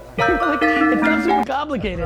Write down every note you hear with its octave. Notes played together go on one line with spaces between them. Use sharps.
A#4 C#5 F5 A#5 E6 G6
D6 F#6
D#4 A#4 F5 A6 B6
C#4 D#4
A3 C#4 F6 A6 C7
G4 F#5 G#5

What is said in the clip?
you know, like it's not super complicated.